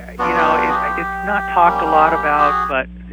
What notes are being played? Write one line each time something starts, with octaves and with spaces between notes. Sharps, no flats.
B3 D4 F4 F#4
F#4
G4
F#4
G#4
G4
G3 A#3 C#4
F#4 G#4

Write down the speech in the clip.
You know, it, it's not talked a lot about, but